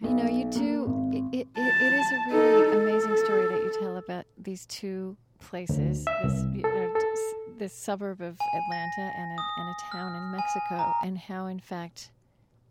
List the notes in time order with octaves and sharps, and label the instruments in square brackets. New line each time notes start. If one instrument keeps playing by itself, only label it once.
[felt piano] B1
A#3
G#1
[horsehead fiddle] A5
D#4 A4
A4
[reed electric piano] D2
E5
C2
A4
A4
[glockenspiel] G#5
A#6
D#6
F6
G#5
A#5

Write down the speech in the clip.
you know, you do. It, it, it is a really amazing story that you tell about these two places. This you know, this suburb of Atlanta and a, and a town in Mexico, and how in fact,